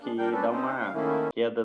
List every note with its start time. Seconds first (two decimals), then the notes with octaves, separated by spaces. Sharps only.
0.02 G#3 D4
0.18 G3 D4 A#4 G5 G6
0.32 C#4 D4 A4 B4
0.52 C4 C#4 D#4 C5
0.81 F5
0.94 D#3 A3 A#3 C#4 E4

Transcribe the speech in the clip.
que dá uma queda